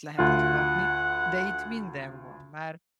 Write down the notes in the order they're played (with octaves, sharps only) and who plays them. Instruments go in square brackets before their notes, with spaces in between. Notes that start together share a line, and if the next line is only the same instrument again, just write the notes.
[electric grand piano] D2 F4 [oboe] F#5